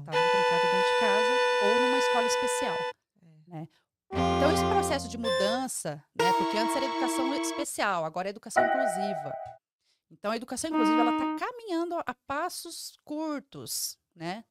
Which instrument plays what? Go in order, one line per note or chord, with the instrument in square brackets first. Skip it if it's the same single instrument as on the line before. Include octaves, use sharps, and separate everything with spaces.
[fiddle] B4 A5
[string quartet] F2 F4 [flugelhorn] G4
[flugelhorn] C5 [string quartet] A6
[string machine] E4 C#6 [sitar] A#4
[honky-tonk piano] D#5 E5 F#5 G5 F#6 A#6
[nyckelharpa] D#4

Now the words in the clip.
estavam trancadas dentro de casa ou numa escola especial. É. né? Então, esse processo de mudança, né? Porque antes era educação especial, agora é educação inclusiva. Então, a educação inclusiva, ela está caminhando a passos curtos, né?